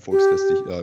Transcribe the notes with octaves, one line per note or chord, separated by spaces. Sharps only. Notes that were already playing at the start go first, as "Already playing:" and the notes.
G4